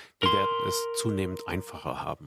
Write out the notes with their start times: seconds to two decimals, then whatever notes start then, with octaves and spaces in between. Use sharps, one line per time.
0.23 A#4 C6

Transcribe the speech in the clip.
Die werden es zunehmend einfacher haben.